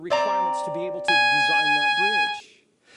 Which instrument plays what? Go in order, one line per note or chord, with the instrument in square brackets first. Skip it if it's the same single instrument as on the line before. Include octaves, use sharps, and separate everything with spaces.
[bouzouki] C4 D5 A#5
[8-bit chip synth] G#5